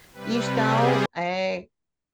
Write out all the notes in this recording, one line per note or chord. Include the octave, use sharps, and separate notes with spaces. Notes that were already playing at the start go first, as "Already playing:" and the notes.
C3 G3 B4
G#4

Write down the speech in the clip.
estão é,